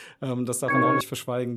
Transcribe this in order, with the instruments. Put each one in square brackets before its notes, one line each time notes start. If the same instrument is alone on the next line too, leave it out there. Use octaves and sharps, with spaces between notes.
[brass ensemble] C3 D#3 [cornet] C#5 [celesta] G#6 C#7